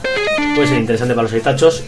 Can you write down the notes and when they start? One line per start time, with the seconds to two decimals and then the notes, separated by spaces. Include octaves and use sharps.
0.05 C5
0.16 G#4
0.27 D#5
0.38 D4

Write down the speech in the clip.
Puede ser interesante para los haitachos.